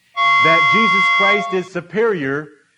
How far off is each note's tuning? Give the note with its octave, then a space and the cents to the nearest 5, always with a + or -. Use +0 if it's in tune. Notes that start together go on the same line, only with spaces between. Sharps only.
F5 -25 C#6 +0